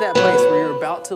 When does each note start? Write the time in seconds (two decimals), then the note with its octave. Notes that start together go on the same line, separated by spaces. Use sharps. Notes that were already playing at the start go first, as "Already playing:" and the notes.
Already playing: B4
0.15 F#3 B3